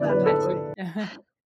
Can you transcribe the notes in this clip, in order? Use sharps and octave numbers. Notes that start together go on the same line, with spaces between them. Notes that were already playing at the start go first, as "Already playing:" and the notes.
Already playing: D3 B3 E4 D5
B4
A4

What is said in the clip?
de pratique?